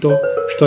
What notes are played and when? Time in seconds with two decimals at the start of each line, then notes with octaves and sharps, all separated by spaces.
0.10 C#5
0.23 B4
0.37 A#4